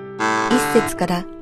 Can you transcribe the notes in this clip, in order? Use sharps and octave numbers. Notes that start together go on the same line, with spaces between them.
A2
D3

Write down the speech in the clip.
1節から